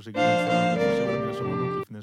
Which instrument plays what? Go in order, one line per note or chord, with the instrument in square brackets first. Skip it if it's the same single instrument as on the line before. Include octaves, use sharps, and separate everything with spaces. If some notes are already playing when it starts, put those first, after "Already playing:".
[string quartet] A#2 F3 D4 C5 F5
A#2 F3 A#3 D4 C5 F5
D2 D3 G3 C4 A#4 D5
D2 C3 A#3 G4
F2 C3 F3 D4